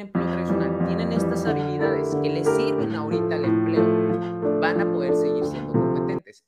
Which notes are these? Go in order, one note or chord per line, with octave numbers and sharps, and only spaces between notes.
F2
E3 G3
F2
E3 G3
D3
A3 E4 G4 A#4
D3
A3 E4 G4 A#4
A2
F3 A3
A2
F3 A3
F3
A3 D4 A4
F3
A3 D4 A4
D2
C3 F3 A3